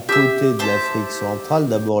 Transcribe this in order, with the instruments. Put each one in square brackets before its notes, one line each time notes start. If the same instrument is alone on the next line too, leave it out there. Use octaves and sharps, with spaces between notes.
[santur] G4 [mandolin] E5 E6
[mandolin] C5 E5 A5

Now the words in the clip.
côté de l'Afrique centrale, d'abord